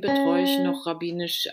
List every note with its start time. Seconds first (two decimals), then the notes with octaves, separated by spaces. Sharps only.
0.08 C#4